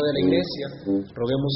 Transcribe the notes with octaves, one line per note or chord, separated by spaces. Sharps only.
F#2
G2